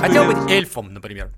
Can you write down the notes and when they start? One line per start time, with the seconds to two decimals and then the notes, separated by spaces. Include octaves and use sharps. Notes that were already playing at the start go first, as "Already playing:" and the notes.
Already playing: C#2 C#3 G3 F5
0.11 C#3 G3 A#3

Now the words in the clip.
Хотел или- быть эльфом, например.